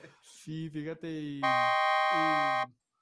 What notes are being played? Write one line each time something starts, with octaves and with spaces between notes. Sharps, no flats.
D#5 G5 C6 C#6